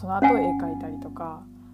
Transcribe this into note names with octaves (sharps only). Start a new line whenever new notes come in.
C#4 F#5 G#5